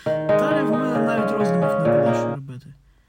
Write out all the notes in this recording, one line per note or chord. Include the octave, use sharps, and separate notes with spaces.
D#3
G#3 D#4
D#3
G#3 D#4
C#3
G#3 C#4
C#3
G#3 C#4
A#2
A#3 D#4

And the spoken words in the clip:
Далі в мене навіть роздумів не було, що робити.